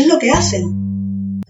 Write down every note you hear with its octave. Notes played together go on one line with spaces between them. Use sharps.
G2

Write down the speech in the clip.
Es lo que hacen.